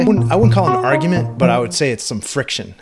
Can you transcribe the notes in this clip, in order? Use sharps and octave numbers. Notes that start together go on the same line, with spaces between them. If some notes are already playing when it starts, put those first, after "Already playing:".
Already playing: B3
A#2
A#2
F#4
D#4
A#2
F3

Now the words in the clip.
I wouldn't, I wouldn't call it an argument, but I would say it's some friction.